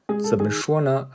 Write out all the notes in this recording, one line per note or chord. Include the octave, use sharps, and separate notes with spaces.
G#3 G#4
A4
D#3 G#4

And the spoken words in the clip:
怎么说呢？